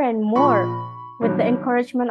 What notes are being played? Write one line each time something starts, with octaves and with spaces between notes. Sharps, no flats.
A#1 A#2 F3 B5 C#6
G1 G2 D#3 F#3